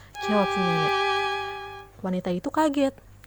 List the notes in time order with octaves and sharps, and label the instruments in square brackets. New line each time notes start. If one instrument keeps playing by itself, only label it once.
[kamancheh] G4 G#5